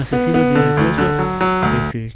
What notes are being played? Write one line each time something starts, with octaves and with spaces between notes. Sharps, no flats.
B3
B3
D3
D2
D3
F#3
F#3
D2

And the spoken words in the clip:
asesino silencioso este,